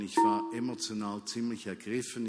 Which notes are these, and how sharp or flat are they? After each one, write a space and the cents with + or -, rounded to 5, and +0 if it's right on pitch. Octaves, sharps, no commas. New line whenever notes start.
E4 +5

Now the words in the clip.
Ich war emotional ziemlich ergriffen.